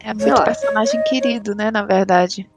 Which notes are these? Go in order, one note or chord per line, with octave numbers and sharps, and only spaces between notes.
C#5
D#5
C#5
C#5
D#5
C#5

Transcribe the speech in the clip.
É Sei muito lá. personagem querido, né, na verdade.